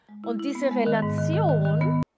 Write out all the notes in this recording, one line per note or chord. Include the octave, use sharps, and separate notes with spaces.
G#3
E4
E4
B3
G#3
D#3
G#2
D#3
D#3
D#3
D#3
B3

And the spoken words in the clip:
Und diese Relation,